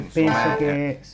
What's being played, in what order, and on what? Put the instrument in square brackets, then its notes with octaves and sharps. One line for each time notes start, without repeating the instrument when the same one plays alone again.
[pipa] A3 C4
[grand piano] A4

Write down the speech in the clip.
Penso, me, che, eh.